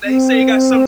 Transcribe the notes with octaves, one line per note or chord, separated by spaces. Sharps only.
C4